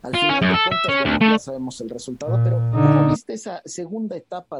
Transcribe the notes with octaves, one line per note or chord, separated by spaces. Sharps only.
F4
C#4
F#2
A4
E5
C#4
D2
A3
A#2
D3 D#4